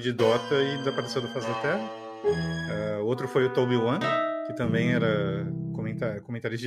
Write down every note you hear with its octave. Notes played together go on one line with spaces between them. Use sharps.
A#2 F4 B4 G6
A2
E2 E3 G#4 G#6
B3
D#4 E5
C2 G#2 E3 G3